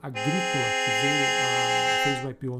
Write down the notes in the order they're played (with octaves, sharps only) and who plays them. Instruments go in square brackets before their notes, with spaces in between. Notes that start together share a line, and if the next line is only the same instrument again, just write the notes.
[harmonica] C4 G#4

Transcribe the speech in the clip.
agrícola que veio a fez o IPO